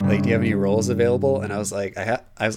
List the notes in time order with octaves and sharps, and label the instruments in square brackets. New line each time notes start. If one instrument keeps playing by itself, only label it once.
[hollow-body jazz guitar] G2 C#3